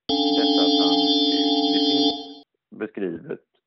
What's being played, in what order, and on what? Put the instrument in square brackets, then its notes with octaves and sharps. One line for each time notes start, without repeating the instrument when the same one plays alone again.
[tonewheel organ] C#4 D4 A4 F5 G5 G#5